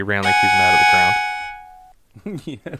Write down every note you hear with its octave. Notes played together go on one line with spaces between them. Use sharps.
F#5 G#5